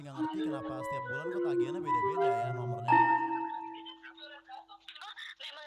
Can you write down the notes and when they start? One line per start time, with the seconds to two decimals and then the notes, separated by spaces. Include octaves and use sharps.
0.18 D#4
0.39 A4
0.51 C#5
0.80 B5
1.05 B4
1.26 F4
1.59 D#4
1.87 B5
2.03 G4
2.17 F5
2.43 B2
2.88 E4 A5 A#5